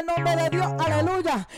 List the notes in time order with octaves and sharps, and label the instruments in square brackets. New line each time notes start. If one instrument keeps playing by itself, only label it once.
[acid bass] C#3
C#3
G#2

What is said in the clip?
el nombre de Dios, aleluya.